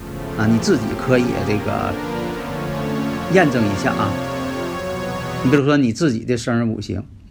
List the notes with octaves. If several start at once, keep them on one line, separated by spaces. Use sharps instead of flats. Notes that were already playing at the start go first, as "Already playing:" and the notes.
Already playing: E2 C#3 F3 A3
G4
C3 F3 A#3 C#4 G4
G#4
D3 F3 A#3 D4 A#4
B4
F2 D3 F3 A3 C#4 C#5
C3 F3 A#3 D4
D5
F2 C3 F3 C#5
C#5
E2 B2 F#3 B3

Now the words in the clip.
啊，你自己可以这个验证一下啊。你比如说你自己的生日五行。